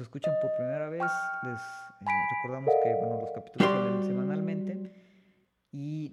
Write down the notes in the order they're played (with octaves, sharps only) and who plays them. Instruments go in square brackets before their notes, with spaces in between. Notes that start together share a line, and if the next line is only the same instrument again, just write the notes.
[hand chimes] D#5
G5 C#6 F6
G#5 B5 B6 D7
[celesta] A4 A#4 D5 D#5 F5 F#5
[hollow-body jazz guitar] G3 F#4 G4 C5 D5 C6